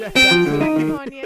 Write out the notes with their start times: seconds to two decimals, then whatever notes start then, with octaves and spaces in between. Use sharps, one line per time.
0.16 C4 G5
0.31 F3
0.46 D3
0.61 D#4
0.76 D#3